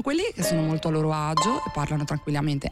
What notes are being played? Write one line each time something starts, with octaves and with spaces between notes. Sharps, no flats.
G3 C#4 D#5
B5
D4 A5 C6